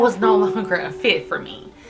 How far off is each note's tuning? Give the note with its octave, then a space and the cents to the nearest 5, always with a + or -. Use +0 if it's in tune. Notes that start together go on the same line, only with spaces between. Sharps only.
F#4 +20